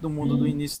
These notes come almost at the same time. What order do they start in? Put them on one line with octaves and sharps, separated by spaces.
C#3 A#3 B3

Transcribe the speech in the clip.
do mundo do início